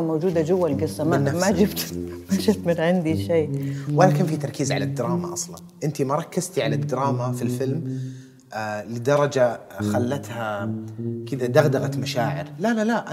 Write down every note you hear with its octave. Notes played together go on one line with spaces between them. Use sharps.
F#2
G2
G#2
E2
F2
F#2
G2
C#3
D3
C#3
F3
D3
B2
B2
C3
G#2
A2
A#2
B2
C#3
D3